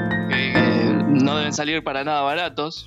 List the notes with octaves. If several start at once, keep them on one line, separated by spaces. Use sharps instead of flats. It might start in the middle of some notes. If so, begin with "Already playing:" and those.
Already playing: A2 F3 A#3 D#4 G6 A6
A#6
A6
A2 F3 A#3 D#4 A6